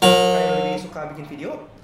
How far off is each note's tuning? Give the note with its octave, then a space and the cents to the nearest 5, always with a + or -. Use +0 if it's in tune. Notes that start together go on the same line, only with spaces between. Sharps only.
F#3 -40 A#4 +0